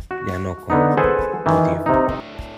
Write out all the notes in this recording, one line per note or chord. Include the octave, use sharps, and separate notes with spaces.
F#4
D3 B3 D#4
G#4 A4 B4 C5 F#5 G#5
D#3 E3
C3 D#4